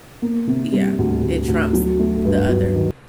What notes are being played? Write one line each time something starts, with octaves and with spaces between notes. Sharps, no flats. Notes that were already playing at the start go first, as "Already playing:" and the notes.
A#3
C3
G3
D2
D2
D2
F#3
A3
G2
F#3
D#3